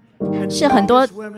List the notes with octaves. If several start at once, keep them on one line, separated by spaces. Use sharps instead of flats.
G#2 D#3 G3 A#3
G5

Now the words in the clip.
是很多